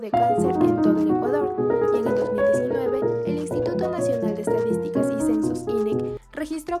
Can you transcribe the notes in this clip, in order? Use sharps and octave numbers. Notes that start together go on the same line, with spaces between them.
A#2 F5
G#4
F3
F#4
D#4
A#2 F4
D#4
F3
D#4
B2 F#4
G#4
F#4
B2 G#4
A#4
G#4
A#4
B2 B4
B4
C#5
B2 B4
A#4
G#4
A#2 A#4
F3
A#2 B4
B4
F3
D#5
A#2 C#5
F3
A#2 A#4
F3
B2 C#4
D#4
B2 F4
G#4
B2